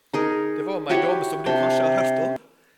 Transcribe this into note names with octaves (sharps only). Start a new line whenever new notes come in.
D#4 G#4 A#4
E4 F#4 G4 C#5
C3 D4 G5